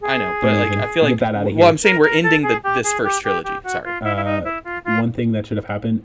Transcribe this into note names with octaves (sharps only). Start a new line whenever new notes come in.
G#4
A#4
A#4
A4
G#4
G4
G#4
G4
G4
G4
F#4
F4
E4
E4
D#4
E4
F4
F4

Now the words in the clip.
I know, but Don't like even. I feel Get like that outta well, here. I'm saying we're ending the this first trilogy. Sorry. Uh, one thing that should have happened.